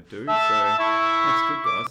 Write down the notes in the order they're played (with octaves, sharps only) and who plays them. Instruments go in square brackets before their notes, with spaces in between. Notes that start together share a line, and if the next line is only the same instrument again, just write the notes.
[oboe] E5 [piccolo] A5
[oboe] E4 [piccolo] C#6
[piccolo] D6